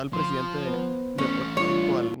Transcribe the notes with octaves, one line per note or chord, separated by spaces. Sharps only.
F3 C6
B3 B4 C5
E3 A3 C#4
G3 D4 F4 C#5